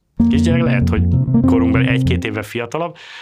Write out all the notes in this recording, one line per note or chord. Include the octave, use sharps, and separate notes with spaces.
F2 A#3
F2
C3
C3
F2
F2
C3
C3
A#3
F2 C4
F2
C3
C3
F2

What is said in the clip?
kisgyerek, lehet, hogy korunkban egy-két évvel fiatalabb,